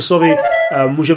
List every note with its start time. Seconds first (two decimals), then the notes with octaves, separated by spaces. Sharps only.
0.21 A5
0.29 D5
0.36 C#5
0.43 F5
0.50 E5